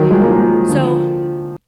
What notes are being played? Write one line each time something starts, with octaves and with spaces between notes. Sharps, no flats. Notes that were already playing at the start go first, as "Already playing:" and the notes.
Already playing: D#3 F#3
F3 G#3
A#3
F3 G#3
D3 F3